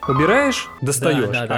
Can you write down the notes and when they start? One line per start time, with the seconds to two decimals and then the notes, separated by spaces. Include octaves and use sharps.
0.03 C#6
0.09 D#6
0.16 C6
0.23 D6
0.29 B6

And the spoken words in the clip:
убираешь, достаешь, Да, да, да.